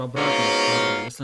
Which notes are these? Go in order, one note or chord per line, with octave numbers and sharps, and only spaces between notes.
G#2 B2 A#3 C#4 F4